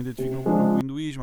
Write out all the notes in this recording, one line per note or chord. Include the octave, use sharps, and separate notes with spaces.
C3
F3 G#3 D4